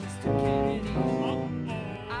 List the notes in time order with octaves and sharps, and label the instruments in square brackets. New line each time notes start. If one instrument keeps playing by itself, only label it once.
[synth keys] A#1 A2 E3 G#3 B3 [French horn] C#3
[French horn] C3 [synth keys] D#3 F#3 B3